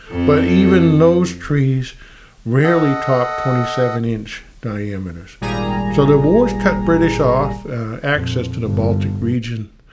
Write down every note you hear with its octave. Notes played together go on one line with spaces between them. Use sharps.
F2 C4 A4
A4 D#5 F#5
G#1 A#2 G3 G#4 G#5 A#5
A#1 F2
G1